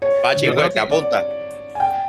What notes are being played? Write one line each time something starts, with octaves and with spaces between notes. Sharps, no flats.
C#5
D5
G#5
G5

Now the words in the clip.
Pachi, te apunta.